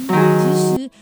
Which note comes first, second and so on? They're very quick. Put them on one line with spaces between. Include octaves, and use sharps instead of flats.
F#3 D#3 G#4 F#4